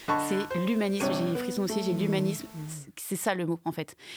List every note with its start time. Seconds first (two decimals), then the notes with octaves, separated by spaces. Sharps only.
0.08 D3 D#5 A5 B5 C#6
0.50 C5
1.00 G1 C3 D4 C#5 D#7
1.35 B3
1.69 A3